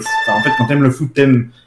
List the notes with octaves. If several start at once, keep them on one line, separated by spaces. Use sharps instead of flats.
A5